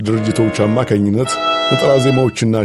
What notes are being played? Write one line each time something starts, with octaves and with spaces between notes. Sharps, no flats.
C3 D#3 G#3 F4 C#5
G#2 B2 E5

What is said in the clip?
ድርጅቶች አማካኝነት ነጠላ ዜማዎችና